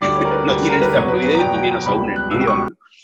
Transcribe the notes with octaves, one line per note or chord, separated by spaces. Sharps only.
D2 D3 G3 D5
C#5
A#4
B4
D2 D3 G3
A#4
B4
E2 B2 F#3 C#5
B4
B4
A#5
E2 B2 F#3 G5
G5
C#2 B2 G3 B5
F#6
C#2 B2 G3 E6
C#6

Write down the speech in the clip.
no tienen esta fluidez y menos aún en el idioma.